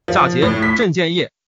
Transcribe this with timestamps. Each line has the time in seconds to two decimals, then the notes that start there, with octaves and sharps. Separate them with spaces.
0.08 F3
0.42 A2
0.62 B6